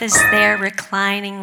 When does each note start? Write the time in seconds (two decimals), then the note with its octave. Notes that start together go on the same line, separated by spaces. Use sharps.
0.12 D#6
0.15 A#6
0.18 A6
0.21 D#7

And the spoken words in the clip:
is there reclining